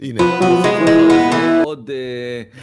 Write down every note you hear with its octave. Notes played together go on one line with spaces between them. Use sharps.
F3 B3
F#3 B3
F3
G#3
E3
G#3
B3
E3